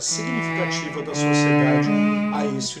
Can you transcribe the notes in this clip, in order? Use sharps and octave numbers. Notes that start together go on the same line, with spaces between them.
E3
D3
G#3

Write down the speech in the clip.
significativa da sociedade a esse